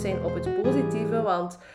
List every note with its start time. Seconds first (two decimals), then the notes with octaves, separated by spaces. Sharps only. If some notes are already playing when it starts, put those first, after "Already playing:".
Already playing: E2 B2 G#3
0.11 C5
0.28 C5
0.46 F#4
0.64 G#2 E3 G3 G#4